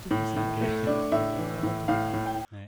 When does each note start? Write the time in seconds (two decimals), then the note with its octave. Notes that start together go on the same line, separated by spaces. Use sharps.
0.11 A2
0.37 A2
0.61 A3
0.87 D4
1.12 A2 E5
1.38 E3
1.63 A2
1.88 A2 F5
2.14 A2
2.26 G5